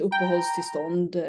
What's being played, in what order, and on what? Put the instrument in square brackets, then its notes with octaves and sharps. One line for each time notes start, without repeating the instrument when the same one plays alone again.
[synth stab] G5 [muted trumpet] A#5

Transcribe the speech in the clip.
uppehållstillstånd